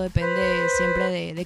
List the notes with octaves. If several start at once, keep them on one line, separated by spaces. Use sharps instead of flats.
B4 C5